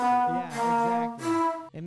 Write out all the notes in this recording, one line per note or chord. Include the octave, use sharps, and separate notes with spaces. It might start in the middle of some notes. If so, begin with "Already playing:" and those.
Already playing: B3
A#3
E4